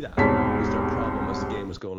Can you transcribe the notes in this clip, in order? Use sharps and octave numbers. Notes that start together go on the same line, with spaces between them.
E1 C2 G#2 C#5 A5 B6